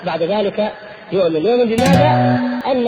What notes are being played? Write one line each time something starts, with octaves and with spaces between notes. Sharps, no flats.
B3
F3
B2